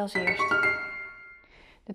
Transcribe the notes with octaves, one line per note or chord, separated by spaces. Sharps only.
B6
C#7
C#6
F6
C7